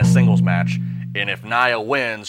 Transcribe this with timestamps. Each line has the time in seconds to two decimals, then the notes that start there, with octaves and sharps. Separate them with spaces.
0.01 B2 F3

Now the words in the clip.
a singles match, and if Nia wins,